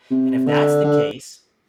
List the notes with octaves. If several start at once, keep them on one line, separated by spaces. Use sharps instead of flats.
C3
D3
D3